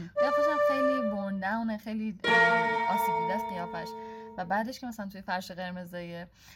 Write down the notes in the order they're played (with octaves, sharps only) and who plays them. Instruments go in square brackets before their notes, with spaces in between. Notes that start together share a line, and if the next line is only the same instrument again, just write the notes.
[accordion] D5
[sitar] A3 A#4